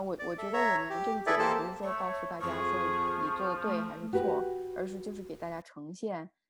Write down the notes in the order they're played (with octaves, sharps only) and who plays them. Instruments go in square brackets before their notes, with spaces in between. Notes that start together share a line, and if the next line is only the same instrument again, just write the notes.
[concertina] D5
A4 E5
C#5 E5 A#5
G4
E4 G#4 A4 B4 D5 E5
A#3 G4 A4 C5 A5
[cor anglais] A3 [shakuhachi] C#5
[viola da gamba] F2 G#4 [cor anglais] F3 [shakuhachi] C#6
[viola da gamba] A3
[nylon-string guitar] F#4 G4 B4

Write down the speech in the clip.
我我觉得我们这个节目不是说告诉大家说你做的对还是错，而是就是给大家呈现